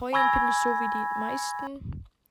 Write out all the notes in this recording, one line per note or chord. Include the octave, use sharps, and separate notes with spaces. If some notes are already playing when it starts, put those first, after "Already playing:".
G#5 B5 C#6 E6 G#6 A#6